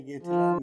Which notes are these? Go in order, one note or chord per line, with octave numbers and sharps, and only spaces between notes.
F3